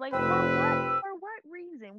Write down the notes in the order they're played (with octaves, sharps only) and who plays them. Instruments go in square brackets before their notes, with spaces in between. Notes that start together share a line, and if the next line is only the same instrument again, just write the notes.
[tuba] F1 [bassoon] C4 [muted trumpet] B4 [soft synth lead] E6